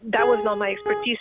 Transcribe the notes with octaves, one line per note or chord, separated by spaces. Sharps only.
G#4
G#4